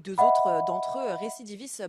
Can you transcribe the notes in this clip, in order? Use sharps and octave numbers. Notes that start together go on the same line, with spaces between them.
D#5 E5 F#5 B5